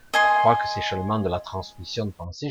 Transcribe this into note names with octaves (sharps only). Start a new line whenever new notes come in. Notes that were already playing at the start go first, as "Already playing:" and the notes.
D#5 G#5 C6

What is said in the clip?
on croit que c'est seulement de la transmission de pensée.